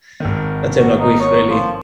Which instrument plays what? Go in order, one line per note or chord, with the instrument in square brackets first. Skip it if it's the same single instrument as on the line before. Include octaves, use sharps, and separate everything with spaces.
[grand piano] G#1 D#3
[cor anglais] F#4
D#4
C#5
F3